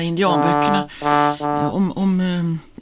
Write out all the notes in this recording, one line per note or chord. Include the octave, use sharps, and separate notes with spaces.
D3
D3
D3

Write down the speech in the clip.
indianböckerna om, om eh,